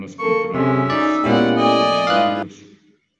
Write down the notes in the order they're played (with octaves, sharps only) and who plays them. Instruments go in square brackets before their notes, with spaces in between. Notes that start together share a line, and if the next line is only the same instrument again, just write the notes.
[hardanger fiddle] A#3 A4 [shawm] C#6
[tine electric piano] C3 [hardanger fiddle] G#3 C#4 [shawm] E5
[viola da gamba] D#4 [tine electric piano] D5
[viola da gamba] A#2 G#3 B3 [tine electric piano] C#4 E4 G4 [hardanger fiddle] D5 F#5
[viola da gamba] A3 [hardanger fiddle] D5 G#5 [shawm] D#5
[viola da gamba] E4 F4 B4 [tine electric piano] F5 F#6